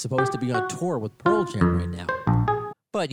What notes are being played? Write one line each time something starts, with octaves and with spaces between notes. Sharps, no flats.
G4
F#4
F4
F2
C5
A#1
G#4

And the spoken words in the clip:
supposed to be on tour with Pearl Jam right now, but